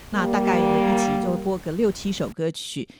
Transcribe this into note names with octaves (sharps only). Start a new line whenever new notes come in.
G3 A#3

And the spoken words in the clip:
那大概呢一集就会播个六七首歌曲。